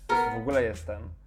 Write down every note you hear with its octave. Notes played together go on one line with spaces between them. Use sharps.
B3 A#4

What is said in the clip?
To w ogóle jest ten